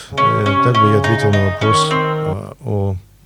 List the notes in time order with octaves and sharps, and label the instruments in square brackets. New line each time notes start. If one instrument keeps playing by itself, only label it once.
[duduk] C#3
[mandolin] C#4
[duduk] C3
[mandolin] C#4
[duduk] C3
[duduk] C#3 [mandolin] C#4
[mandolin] D#4
D#4
[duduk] D#3 [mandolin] C#4
[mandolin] C4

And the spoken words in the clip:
э, так бы я ответил на вопрос э, о,